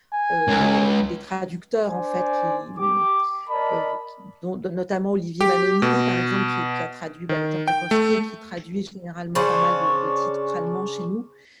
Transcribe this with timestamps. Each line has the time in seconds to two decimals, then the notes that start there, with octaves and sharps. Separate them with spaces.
0.13 G#5
0.48 C#2
1.89 D4 C5 D5 G#5
2.78 G4 D6
3.49 A#4 D5 D#5 A5 B5
5.41 G4
5.82 B2
7.29 D#3
7.68 G5
7.91 A3
9.35 C#3 C#4 D4 C5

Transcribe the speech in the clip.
euh, des traducteurs, en fait, dont, notamment Olivier Manoni, par exemple, qui, a traduit Walter Kapowski et qui traduit généralement pas mal de, titres allemands chez nous.